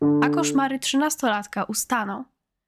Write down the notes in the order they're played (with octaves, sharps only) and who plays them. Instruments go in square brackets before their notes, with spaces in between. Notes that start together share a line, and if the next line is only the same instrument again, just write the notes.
[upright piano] D3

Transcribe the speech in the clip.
a koszmary trzynastolatka ustaną.